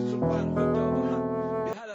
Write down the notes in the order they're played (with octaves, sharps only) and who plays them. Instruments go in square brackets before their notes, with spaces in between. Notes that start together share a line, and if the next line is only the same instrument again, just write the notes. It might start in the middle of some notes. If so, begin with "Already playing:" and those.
Already playing: [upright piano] B2 G#3
[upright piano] E1 [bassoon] E3
[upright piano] B2 [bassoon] G#3
[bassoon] A3
[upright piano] C4